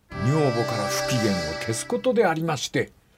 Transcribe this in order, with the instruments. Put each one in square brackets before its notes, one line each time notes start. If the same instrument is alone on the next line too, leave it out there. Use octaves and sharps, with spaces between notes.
[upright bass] C3 [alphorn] D4 [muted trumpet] E4 [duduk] G4